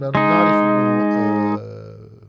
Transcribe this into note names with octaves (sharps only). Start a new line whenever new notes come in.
G#3 D#4